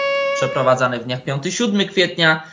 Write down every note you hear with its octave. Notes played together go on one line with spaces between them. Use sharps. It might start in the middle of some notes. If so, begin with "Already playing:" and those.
Already playing: C#5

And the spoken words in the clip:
przeprowadzany w dniach 5-7 kwietnia.